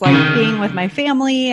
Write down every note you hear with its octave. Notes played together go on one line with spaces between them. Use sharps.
C#3
D#3